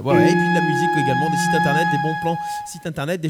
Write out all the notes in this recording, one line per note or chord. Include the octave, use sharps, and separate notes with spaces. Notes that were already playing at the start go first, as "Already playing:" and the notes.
D#3 F3 G#5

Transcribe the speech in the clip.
Ouais, ouais. Et puis de la musique également, des sites internet, des bons plans sites internet, des